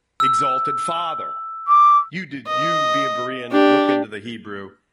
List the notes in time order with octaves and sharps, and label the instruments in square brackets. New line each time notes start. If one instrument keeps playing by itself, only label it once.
[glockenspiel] E6
[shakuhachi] D6
[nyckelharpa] D#5
D4 G4